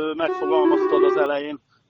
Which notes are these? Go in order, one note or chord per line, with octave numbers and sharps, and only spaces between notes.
F#4
E4
G4
F#4
G4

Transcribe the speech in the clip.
megfogalmaztad az elején,